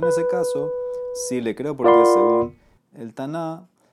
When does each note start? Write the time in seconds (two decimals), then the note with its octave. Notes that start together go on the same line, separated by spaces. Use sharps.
0.03 B4
1.84 F4 A#4 D5 F#5 B5 C6